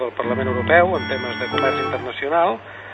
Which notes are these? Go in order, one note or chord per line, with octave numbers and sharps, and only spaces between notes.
F#2 A2 G3 E4
D4 C#6
G1 C#2 G2 A4 G5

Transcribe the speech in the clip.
del Parlament Europeu en temes de comerç internacional,